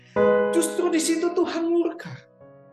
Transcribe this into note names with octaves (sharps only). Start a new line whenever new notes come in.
G#3 B4